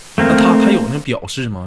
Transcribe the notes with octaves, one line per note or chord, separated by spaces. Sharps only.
A3 A#3 C4 A#4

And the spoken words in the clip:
那他他有那表示吗？